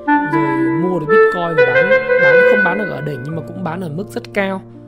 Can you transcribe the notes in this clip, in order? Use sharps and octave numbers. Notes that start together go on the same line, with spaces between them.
D4
E4
A4
B4
C5
C5
B4
C5
B4